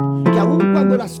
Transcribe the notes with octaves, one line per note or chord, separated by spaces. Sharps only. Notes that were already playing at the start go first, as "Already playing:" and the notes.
Already playing: C#3
F3 A3 E4
G3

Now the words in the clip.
que aun cuando las